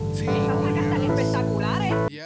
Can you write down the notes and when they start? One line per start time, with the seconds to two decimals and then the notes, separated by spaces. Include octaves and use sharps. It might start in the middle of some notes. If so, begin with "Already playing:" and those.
Already playing: A1 G2 D3
0.27 A1 G2 D3
1.08 A1 A2 A3 E4 B4
1.89 A2 A3 E4 B4